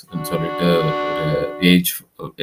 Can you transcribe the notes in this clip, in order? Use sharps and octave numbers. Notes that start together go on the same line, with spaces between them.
D4 F#4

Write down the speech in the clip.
சொல்லிட்டு ஒரு age